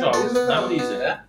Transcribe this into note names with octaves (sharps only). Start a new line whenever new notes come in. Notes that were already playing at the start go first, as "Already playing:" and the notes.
B3 A4
B3 B4
B2
B3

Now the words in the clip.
jogos Blizzard da tá, Blizzard. É?